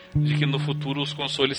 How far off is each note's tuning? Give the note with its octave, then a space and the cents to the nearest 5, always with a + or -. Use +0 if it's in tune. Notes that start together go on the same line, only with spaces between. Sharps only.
D3 +25